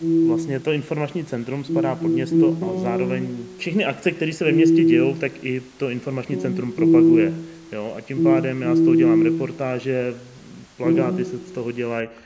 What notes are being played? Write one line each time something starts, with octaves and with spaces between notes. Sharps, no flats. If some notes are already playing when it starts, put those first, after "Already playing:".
Already playing: E3
E3
E3
E3
F#3
E3
F#3
E3
E3
E3
E3
F#3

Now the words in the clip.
vlastně to informační centrum spadá pod město a zároveň všechny akce, které se ve městě dějou, tak i to informační centrum propaguje. Jo? A tím pádem já z toho dělám reportáže, plagáty se z toho dělají,